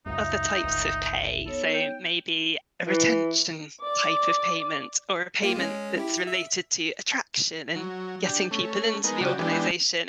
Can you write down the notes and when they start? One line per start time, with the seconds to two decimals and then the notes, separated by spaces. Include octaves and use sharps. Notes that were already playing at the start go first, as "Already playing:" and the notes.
0.06 C#2 F#2 D#4 E5
0.64 G1 C#2
1.46 B3 D#4 A4 C#5
1.73 G5
2.86 E3
3.81 D5 D6
5.43 A#3 F4 G4
5.56 G#3 C#4
5.97 E4 G4
6.27 E5
7.76 F#3
8.24 D4 G4
8.51 A3 C#4
9.04 G#3 B3 D#4 A#4
9.21 C#3 F#3 F#4 G4 D5
9.39 E3 G#3 B3 D4 G4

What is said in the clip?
other types of pay. So, maybe a retention type of payment or a payment that's related to attraction and getting people into the organization.